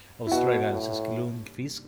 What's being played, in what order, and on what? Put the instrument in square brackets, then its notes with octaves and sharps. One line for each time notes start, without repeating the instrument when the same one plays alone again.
[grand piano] E4
[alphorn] B2 [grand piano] F#4
[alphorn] A2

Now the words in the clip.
australiensisk lungfisk.